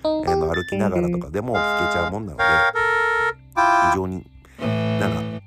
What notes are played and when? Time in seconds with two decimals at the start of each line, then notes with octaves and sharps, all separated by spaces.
0.05 D#4
0.27 G4
0.54 A6
0.72 G3
0.95 F3
1.54 G#3 F5
2.39 A#4 C#5 F5 G5
2.74 A4 A#4
3.57 E4 F4 G5 D6
4.59 A2 E3